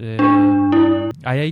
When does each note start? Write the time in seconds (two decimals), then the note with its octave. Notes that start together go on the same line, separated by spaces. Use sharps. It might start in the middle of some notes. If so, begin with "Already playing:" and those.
0.19 D4
0.72 E4